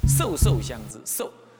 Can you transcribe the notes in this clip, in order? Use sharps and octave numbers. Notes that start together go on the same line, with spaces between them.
C#3
C#3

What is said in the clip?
受受相知，受